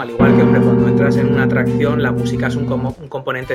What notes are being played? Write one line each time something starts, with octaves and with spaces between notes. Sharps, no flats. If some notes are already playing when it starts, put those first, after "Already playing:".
D#2 B2 F#3 G3 A#3